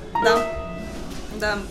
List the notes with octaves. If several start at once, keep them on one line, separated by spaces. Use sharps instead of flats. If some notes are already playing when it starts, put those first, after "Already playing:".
A#5
A#4
D#6
E5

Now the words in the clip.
Да. Да.